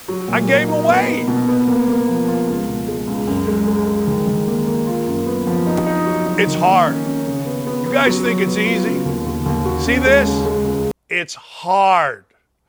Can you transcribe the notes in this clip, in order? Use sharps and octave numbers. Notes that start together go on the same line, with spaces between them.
F#3
A#2
A#3
D#4
B3
B3
B2
B3
A#3
A#3
F3
F4
C#2
B2
G#3
C#2
F#2
G#3
G#3
G#3
D#3
D#3
A#3
A#3
F4
F#2
B3
F3
D#4
D#4
F#3
D#4
D#3
A#3
C#4
C#4
C#3
B3
B3
B3
F#3
F#3
B3
F4
C#3
D#2
D#2
D#2
F#4
C#4
G#3
C#3
G#3
C#2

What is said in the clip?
I gave them away. It's hard. You guys think it's easy? See this? It's hard.